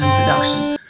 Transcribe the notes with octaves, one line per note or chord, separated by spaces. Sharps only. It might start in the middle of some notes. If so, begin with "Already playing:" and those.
Already playing: G2 B2 C4
D4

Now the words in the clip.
and production